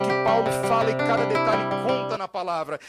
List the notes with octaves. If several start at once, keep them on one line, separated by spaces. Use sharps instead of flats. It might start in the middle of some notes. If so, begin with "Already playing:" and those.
Already playing: C3 G3
G4
G3
C3
G3
C3
D4
G3
E4
G3
G3
G3